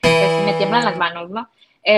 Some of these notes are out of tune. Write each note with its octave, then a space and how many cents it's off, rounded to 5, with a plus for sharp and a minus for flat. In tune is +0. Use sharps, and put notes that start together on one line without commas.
E3 -15 E4 +0 D#6 +0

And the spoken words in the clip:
pues me tiemblan las manos, ¿no?